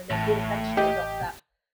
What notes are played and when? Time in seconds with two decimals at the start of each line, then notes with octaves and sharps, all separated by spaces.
0.10 A1 A2 A5
0.77 G4 D#5